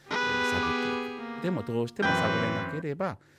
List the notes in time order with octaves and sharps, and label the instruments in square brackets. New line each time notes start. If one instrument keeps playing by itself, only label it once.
[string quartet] B3 G4 G#4 [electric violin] B4
[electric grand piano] D6
[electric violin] A#3
[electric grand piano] F#2 G5 G6 [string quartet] E3 C4 C#4 [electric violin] B4